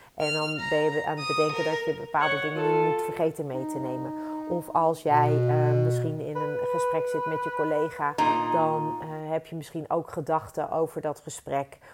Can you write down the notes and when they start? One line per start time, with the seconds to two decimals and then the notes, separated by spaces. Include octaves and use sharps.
0.21 F6
0.59 A#5
1.19 D#6
1.52 A#4
2.19 C#5 F#5
2.52 F4 A4
3.54 D#4
5.08 B2
6.36 B4
8.18 A#2 D#4 A#5